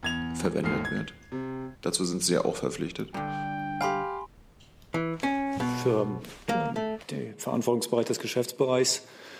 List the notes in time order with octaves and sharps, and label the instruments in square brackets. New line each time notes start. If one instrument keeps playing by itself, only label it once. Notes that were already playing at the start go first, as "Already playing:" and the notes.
[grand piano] E2 G#6 F7
D#2 G#2 A3 F6 C7
G#6
C3
[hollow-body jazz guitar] G2 D3 [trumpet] G5
[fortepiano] G4 F5 [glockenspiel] G#5 B5 C6
[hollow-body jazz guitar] E3
C#4
B2
A#3
A3